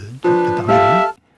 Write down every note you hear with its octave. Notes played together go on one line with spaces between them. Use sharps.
F3 D4 B4
G4 A4 E5 F5 A5 F6